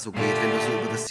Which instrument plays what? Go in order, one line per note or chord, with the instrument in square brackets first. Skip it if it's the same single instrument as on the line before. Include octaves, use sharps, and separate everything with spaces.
[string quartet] A#2 D3 A3 G4